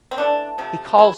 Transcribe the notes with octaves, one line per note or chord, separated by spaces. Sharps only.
C4
E3 A3 D4
C3 F3 A3
E3 E4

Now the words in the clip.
He calls